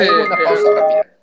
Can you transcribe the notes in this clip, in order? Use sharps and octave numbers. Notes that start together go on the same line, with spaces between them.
D#6
C7
G#4
D#5
G5